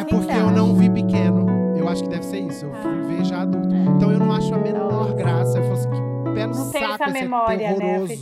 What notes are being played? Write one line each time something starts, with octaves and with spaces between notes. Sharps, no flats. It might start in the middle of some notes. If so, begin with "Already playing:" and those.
Already playing: D#4
F#3
A2
F#3
A2
B3
C#4
C#4
C#4
E4
F#3
F#3
D3
A3
G#3
B2
B2
B3
C#4
E4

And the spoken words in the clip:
é porque que você eu não vi pequeno. Eu acho que deve ser isso. Eu fui Ah, ver já adulto. é. Então eu não acho a menor Talvez. graça. Eu falo assim, que pé no Não tem saco essa esse ET memória, né, horroroso.